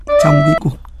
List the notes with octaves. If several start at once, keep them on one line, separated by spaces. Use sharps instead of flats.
D5
E5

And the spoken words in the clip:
trong cái cuộc